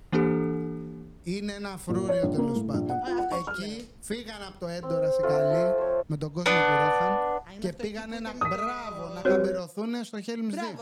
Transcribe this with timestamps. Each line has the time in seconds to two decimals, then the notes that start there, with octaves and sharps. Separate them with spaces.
0.12 E3 A#3 D4 G4 A4
1.89 A#2
2.09 C#5
2.23 A#1
2.38 A#3
2.55 A2
2.74 A#1
2.89 F#5
3.07 F4
3.18 F#5
3.32 C#6
3.47 F6
4.83 C4
5.23 A3 C4 F4 A4
5.49 F3
5.78 C5 C#5
6.46 B3 D4
8.41 D#6 B6
9.25 G3 C4 F#4 B4 C#5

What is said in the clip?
Είναι ένα φρούριο τέλο πάντων. Α, αυτό σου λέω. Εκεί φύγαν από το έντορα οι καλοί με τον κόσμο του Ρόχαν Α, είναι και αυτό εκεί πήγανε που να, ήταν το- μπράβο, να καμπερωθούν στο Helm's Μπράβο, Deep.